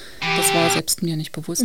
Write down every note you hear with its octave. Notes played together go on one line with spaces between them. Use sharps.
E3 G4
D3
B2